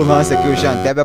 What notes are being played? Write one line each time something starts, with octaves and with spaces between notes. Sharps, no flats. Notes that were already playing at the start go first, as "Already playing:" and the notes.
Already playing: F2
F#4 F#5
F#4 F#5
F#2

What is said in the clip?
o lance aqui, o Jean Kleber